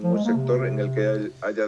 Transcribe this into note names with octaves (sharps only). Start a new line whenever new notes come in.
F3
G#3
A#3
C3